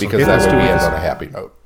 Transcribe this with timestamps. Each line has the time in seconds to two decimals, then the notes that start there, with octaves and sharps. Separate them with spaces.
0.22 B1 E2 E3 F#3 G3